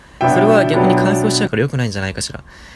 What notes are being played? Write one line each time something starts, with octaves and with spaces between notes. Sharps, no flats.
B2 F#3 B3 D4 E5 G5
B2 F#3 B3 D4